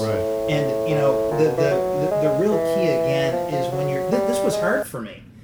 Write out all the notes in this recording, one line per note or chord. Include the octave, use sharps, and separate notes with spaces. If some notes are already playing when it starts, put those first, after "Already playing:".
Already playing: A2
A2
A2
A#2
B2
E3
F#3
G#3
G#3
E3
F3
F3
F#3
G3
G#3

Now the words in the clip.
Right. And you know, the the, the, the real key again is when you're th- this was hard for me.